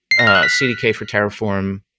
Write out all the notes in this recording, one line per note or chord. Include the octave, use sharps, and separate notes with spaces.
C7
A#6
F6
F#6
B6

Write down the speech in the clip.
CDK for Terraform,